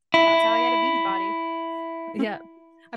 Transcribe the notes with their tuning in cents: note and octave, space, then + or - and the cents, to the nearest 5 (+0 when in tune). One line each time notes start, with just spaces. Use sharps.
E4 +5